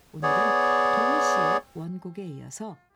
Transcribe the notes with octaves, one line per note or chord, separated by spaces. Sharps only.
B3 G#4 C#5 D5